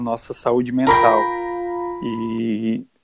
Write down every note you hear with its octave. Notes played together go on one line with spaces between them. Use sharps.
F4 A#4 G5 A#5 B5 A#6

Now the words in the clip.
nossa saúde mental. E